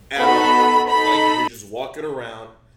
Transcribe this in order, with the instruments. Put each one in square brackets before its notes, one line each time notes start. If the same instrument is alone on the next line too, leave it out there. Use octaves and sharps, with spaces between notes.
[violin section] B3 D#4 F#4 A4 B5
D#4 A4 B5